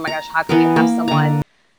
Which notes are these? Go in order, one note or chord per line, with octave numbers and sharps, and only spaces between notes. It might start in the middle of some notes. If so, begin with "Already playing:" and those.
A#5
E3 B3 A#4
A#3
D3 A#5